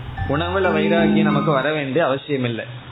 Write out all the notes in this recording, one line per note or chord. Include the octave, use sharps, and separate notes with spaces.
F2 G5 A6
G#3 G4 A5 D7
B1 D#3 G#3 D#4 F4 G5
D#3 C6 D#6 C#7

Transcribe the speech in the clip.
உணவுல வைராகியம் நமக்கு வர வேண்டிய அவசியம் இல்லை